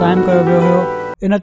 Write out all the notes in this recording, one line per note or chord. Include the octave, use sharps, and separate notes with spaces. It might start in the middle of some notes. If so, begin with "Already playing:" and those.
Already playing: G2 D#3 G3 B3 A4
F#4
F#4
G4
B4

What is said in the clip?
कायम कयो वियो हो इन